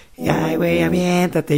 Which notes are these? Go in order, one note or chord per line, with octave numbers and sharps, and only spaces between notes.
E3 G3 B3 D#4
E2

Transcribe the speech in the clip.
ay, güey, aviéntate.